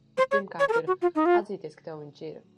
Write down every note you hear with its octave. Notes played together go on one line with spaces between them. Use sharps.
C5
C#5
C#5
A4
A#4
F#4
F4
D#4
F4